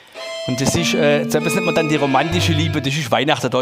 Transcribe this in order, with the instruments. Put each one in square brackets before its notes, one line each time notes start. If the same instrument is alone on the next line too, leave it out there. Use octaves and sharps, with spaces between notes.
[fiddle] E5 C6
[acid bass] A#3 [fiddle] D5
[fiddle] A4 D#6
E4 F4
[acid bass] G2